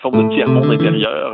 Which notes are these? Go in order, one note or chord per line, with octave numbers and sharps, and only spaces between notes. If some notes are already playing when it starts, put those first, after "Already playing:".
A2 A3
C3 A3
D3
D3 E3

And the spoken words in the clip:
forme de tiers-monde intérieur.